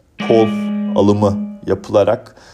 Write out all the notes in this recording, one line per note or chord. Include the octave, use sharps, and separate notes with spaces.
G#3 D5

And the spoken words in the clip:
kol alımı yapılarak